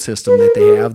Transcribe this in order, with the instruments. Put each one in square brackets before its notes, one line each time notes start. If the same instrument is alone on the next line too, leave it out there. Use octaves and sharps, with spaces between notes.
[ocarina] B4
A#4
G#4